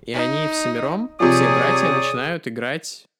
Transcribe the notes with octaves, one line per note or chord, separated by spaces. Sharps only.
D#4
C3 F3 G#4 C#5 D5 D#6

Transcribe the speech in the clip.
И они всемиром, все братья, начинают играть